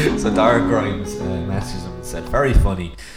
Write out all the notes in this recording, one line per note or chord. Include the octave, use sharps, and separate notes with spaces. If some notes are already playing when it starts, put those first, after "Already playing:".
Already playing: C#3
E2 G#3
G#2 B3
F#2
E2 C#5
F#2 C#3
B3
G#3
G#4
B2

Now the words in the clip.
so Darren Grimes uh, messaged him and said, "Very funny.